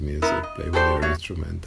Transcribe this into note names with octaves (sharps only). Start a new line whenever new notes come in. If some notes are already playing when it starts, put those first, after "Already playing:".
B3 E4 A#4
D#5
F#4 G4 A4 A#4 C5 D5
A3 F#4 C#5 D5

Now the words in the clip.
music, play with your instrument,